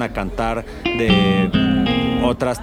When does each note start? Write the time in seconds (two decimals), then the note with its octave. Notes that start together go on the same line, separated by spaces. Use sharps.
0.86 F4
1.08 B1 F#2 F#3 G#3 G4
1.53 F2 A2 D3 G#3 C4
1.86 B1 E2 A#3 C4 G#4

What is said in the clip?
a cantar de otras